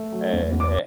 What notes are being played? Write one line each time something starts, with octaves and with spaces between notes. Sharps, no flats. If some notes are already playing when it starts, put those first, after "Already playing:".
Already playing: A3
F#3
E2
E2
D6